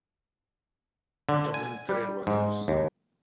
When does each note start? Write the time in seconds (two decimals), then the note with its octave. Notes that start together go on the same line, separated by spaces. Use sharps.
1.29 D3
1.54 G#5
1.89 G3
2.27 G#2
2.68 D#2